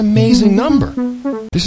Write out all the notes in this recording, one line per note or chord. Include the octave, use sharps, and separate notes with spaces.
B2
B3
A3
B3
C#4
B3
C#4
A3